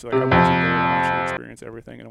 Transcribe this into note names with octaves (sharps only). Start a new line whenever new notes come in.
C3
F2